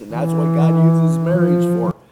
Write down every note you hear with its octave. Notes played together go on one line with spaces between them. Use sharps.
E3
F3